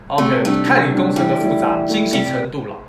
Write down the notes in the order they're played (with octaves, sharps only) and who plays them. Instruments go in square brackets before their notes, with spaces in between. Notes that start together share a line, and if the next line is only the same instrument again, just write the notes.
[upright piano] C3 [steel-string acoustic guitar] A3
[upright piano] G3 D4 [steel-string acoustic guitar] A3
[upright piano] C3
G3 D4
[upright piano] E3 [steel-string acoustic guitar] G3
[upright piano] A3 E4
E3
A3 E4
[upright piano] C3 [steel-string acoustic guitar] G3